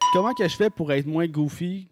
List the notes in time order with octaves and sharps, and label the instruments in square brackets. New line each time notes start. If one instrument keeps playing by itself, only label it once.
[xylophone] B5